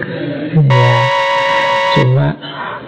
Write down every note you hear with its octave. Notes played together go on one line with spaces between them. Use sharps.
C#5 A#5 B5